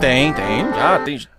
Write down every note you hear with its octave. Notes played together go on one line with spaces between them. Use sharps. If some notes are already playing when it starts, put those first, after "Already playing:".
Already playing: F2 A3
F4 G4
C4
D4
G3
C4
D4 A4
C4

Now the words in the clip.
Tem, tem, já tem.